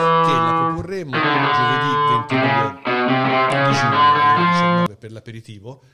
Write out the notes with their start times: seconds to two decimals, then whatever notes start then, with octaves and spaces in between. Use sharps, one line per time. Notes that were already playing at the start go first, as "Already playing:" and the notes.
Already playing: E3
1.15 D#3
1.24 D3
1.34 C#3
1.43 D3
2.32 C3
2.43 C#3
2.87 B2
3.08 C3
3.25 C#3
3.29 C3
3.51 C#3
3.72 C#3
3.93 D3
4.15 D3
4.36 F3